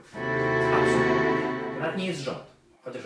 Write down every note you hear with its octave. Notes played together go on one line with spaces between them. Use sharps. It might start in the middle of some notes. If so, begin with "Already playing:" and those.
D#2 C3 C4 E4 F#4 A4